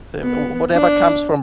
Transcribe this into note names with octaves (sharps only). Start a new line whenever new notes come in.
B3
D4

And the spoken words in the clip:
Whatever comes from